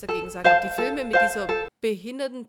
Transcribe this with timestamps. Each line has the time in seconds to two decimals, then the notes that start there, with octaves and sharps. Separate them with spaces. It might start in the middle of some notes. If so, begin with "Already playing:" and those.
0.09 A4
0.44 C5 F5 A5
0.78 A4
1.13 C5 F5 A5
1.49 A4